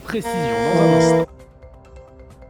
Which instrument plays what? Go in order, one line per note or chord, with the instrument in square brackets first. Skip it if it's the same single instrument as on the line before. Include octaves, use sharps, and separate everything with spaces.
[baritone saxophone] A#3
[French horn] E3